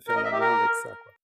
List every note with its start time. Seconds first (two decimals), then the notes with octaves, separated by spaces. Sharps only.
0.08 A#4
0.16 D#5
0.24 E5
0.32 G4
0.40 A#4